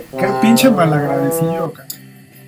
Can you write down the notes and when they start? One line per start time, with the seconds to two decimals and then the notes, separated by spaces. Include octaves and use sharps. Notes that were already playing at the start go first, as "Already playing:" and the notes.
0.14 C3
0.59 D3
1.04 E3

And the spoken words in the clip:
qué pinche malagradecido, cabrón.